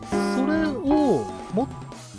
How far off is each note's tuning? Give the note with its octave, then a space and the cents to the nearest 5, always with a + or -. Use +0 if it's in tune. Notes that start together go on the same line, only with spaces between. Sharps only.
G3 +40 C#4 +20 F4 +15
F#4 +0 G#5 +0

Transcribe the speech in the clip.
それをもっ